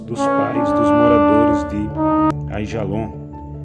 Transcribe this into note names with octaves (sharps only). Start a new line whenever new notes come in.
C#4
D4
D#4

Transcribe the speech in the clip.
dos pais dos moradores de Aijalon.